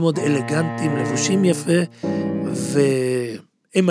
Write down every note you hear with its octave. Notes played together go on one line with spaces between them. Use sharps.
A#2
D3
G#2 E3 G3 C#4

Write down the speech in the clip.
מאוד אלגנטים, לבושים יפה, והם